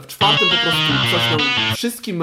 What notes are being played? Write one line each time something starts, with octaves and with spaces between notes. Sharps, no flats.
D3
C#5
A#3
D#3
C2
A#2
A#2
B3
A2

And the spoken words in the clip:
w czwartym po prostu coś nam wszystkim